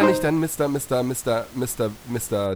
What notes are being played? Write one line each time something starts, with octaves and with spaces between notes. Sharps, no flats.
D#4 C5